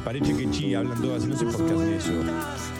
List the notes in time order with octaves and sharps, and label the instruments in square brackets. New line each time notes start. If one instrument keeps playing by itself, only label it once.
[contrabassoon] D2
D2
G2
B1
A#2
E3
E2